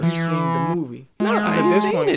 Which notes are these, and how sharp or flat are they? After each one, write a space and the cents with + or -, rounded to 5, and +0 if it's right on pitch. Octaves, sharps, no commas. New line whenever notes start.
E3 +15
G#3 +20